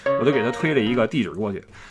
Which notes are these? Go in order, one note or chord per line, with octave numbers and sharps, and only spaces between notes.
C#3 C#5
A#3
F3
C#3